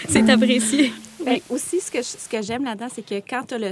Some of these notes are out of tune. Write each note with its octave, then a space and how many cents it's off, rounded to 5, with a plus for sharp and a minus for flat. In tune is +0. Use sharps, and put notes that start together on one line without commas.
A3 +0 G4 -40